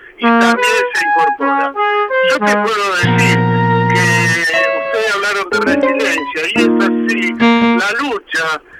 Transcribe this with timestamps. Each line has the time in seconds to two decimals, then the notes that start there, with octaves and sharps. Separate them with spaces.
0.23 A#3
0.56 B4
0.95 G#5
1.40 C#4
1.76 G#4
2.09 C5
2.40 G#3
3.03 A#2 F3 B3 A#4 A#5
4.54 C#5 E5
5.52 G#3 A4
5.66 C#4 D4
5.83 C5
6.18 B5
6.56 A#3 D#4 F4
7.40 A#3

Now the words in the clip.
y también se incorpora. Yo te puedo decir que ustedes hablaron de resiliencia y es así, la lucha,